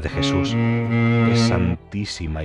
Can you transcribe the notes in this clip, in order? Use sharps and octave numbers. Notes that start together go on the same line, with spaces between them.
C#3
A#2
A#2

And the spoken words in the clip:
de Jesús es santísima